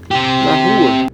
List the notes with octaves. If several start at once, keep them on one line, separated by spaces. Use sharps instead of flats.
C4 G4